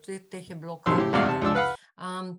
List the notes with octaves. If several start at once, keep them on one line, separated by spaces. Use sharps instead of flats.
A#1 C3 D#3 F#3 C6 E6
A2 G4
G#1 E2 G2 B2 D5 F5
C3 A5
C#2 F3 D4 E6
B4 F5 F#5 B5